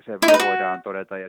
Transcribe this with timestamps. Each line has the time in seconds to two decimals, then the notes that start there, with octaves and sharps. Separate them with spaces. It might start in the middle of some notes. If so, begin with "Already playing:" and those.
0.22 E4
0.28 D#4
0.34 B4
0.40 F#4